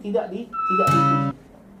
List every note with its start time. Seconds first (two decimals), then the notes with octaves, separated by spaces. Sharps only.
0.55 E6
0.87 C#3 G3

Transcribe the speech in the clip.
tidak di tidak dipuji